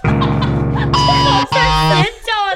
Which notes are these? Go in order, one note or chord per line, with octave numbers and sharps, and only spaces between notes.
C#2 A#2 D#3
C#4 B5
D#3